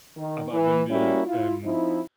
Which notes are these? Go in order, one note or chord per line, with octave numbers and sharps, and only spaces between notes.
D#3
E3
G3 A#3 C#4 E4 F#4
E4 F4
F3 C4 D#4 E4